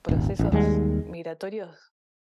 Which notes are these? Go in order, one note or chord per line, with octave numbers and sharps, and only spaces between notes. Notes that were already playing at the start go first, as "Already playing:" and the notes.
D#1 G#1
A1
D#2 G3 G#3